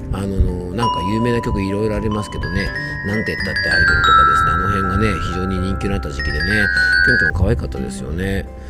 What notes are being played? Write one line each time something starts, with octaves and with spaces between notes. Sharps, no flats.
B5
C6
G#6
A6
A#6
B6
A#6
A6
G#6
G6
F6
E6
A#6
A6
G#6
G6
F#6
F#6
G6
G#6